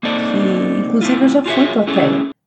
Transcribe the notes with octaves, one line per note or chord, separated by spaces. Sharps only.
A#3 C4 D#4 A4 D5
A3 C4 E4 F4
F4 F#4 G#4 A4 C#5 E5
A3 C#4 E4 G#4 A4